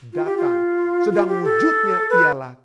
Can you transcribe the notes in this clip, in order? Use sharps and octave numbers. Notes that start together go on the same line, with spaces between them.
F4
G4
F4
F4
G4
A4
B4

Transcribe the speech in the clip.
datang. Sedang wujudnya ialah